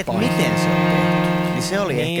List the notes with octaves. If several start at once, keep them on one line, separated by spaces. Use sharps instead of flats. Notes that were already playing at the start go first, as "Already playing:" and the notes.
D#3 F3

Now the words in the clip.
että pahis. miten se on tehty, niin se oli Niin.